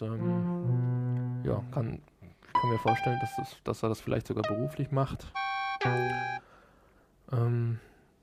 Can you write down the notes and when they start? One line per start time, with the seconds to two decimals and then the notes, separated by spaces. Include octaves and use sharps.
0.20 F3
0.62 B2
2.55 B5
2.88 G5
4.44 D#5
5.35 G5 C#6
5.81 B2 F#4 G4 G5 G#5